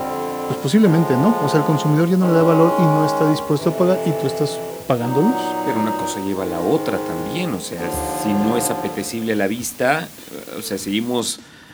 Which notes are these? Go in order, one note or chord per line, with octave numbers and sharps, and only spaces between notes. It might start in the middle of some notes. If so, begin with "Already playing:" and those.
Already playing: F2 D3 G3 C4
A2 F3 G#3
D#3 G#3 C#4
F2 C3 E3
A#2 F#3 B3 D#4
G#2 D#3 G#3
D#2 D3 F3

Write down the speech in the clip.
Pues posiblemente no. O sea, el consumidor ya no le da valor y no está dispuesto a pagar y tú estás pagando luz. Pero una cosa lleva a la otra también. O sea, si no es apetecible a la vista, eh, o sea, seguimos